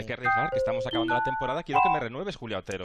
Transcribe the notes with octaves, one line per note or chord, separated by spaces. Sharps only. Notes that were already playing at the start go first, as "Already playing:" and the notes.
G5 D#6 G6 C7
C5
E4 G7
A5 F#6
F#5 G5 B5 C6 E7